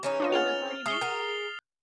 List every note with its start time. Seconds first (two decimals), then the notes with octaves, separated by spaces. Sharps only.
0.03 E3 C#4 D#4
0.20 D4 F4 D#5
0.32 F4 G#4 F#5 F6 A6 F7
0.86 G#3 E5 C#6 D#6 C7 G7
1.01 G#4 A#4 F#5